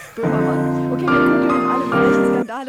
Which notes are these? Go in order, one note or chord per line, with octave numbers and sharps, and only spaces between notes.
F2 D3 F3 C4 D#4
C3 F3 A#3 D4 D6 F6
C6 D#6
C3 D#3 G3 A#3 D4 D6 F6